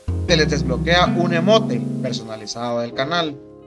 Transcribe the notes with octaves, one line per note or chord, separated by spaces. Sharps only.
F2
C2 D#3 E3 F#3
C#3 G3 A3 B3